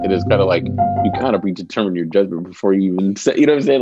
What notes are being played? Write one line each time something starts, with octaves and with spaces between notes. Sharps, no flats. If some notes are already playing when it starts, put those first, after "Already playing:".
Already playing: F2 F5
G1
C3
C3
G1
G1 F5
F2 F5
G5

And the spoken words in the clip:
It is kind of like you kind of predetermine your judgment before you even say, you know what I'm saying?